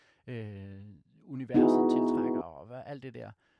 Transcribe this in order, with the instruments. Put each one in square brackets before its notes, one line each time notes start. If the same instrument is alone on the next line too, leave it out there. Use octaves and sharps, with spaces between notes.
[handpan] B3 D#4 E4 F#4 G#4